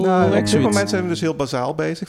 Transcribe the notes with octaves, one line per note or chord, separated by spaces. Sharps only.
G#2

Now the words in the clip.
Nou, op dit moment zijn we dus heel bazaal bezig.